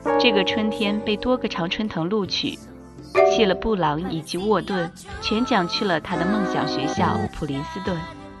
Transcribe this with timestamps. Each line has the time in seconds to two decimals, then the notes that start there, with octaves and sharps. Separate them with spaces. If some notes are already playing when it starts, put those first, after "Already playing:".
0.06 D4 A#4 C#5 G#5
3.15 F#4 G4 D5 E5 F#5
6.15 C4 D#4 F#4
6.97 G2 F3 G#3 A3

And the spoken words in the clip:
这个春天被多个常春藤录取，去了布朗以及沃顿，全奖去了他的梦想学校普林斯顿。